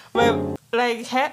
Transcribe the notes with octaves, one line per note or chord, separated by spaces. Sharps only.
G4
F#2 D3 F#3 A3 C4 G#4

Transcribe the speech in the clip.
Weil, like, hä?